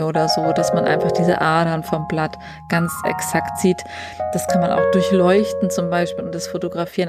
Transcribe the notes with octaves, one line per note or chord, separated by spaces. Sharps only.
D#2 F5 G#5
D#5 F#5
C#3 C#5 F5
C5 D#5
F3 G#4 C5
F#4 A#4
D#2 G#4 C5
D#5 F#5
D#2 F5 G#5
F#3
D#2 G#5 C6
D#2
D#3
F#2 F6
D#6
C#6
C6
D#3 F#5 A#5
F#2 F5 G#5
F2
F2
F2 D#5 F#5
F#3 C#5 F5
F2 A#4 C#5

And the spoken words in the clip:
oder so, dass man einfach diese Adern vom Blatt ganz exakt sieht. Das kann man auch durchleuchten zum Beispiel und das fotografieren.